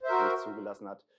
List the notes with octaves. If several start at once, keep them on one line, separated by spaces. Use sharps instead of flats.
F#4 A#4 C5 E5